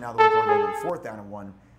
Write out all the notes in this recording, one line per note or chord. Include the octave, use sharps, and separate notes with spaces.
A4
G#4